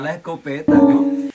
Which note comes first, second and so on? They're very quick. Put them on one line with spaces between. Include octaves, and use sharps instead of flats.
D4 A#4 C#4